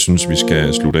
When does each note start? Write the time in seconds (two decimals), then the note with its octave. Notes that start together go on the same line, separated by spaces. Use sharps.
0.14 F3
0.35 A#3
0.57 A#3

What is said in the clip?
synes, vi skal slutte